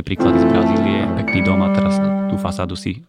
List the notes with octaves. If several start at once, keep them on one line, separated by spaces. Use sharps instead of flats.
E3 A3 C4 F4
G3 C#7